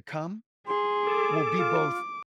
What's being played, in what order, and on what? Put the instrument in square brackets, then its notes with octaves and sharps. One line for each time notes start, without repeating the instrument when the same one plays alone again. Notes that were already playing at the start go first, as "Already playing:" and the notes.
[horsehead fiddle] G#4 [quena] C6
[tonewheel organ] A4 [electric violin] D6
[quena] F4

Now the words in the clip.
come, will be both